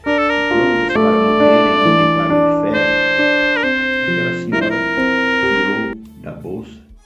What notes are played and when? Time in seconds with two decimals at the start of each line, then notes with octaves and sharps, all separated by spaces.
0.06 D4 A#4
0.18 A4
0.30 A#4
0.51 F4
0.89 C5
0.95 A3 D5
1.40 D4
1.85 E3
2.30 D4
2.74 D4 C5
3.18 D4
3.56 A#4
3.63 C4 C5
4.08 F3
4.53 E4 A#4
4.62 C5
4.70 A#4
4.97 C4
5.43 G4